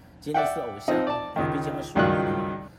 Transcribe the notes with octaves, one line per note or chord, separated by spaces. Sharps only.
D5 E5 F#5 G5
F3 C4 D#4 D#5
D5 A5
C#2 D#3
C#2 G2 D#3 F#3 F4 F#6